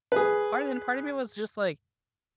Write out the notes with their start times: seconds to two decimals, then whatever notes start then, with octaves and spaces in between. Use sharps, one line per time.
0.12 G#4 B4